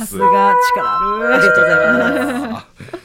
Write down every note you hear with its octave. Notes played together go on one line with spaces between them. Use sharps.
B4
C6 E6
B4 D#5 F6 G6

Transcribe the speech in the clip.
さすが力ある。ありがとうございます。